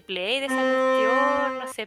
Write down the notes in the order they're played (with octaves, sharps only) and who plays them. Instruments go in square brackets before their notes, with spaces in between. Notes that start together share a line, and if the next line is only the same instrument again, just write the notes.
[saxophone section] C4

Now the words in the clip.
Play de esa cuestión, no sé,